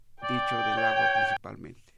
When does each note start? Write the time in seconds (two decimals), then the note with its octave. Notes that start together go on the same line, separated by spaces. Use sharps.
0.24 D5 G5
0.77 C#5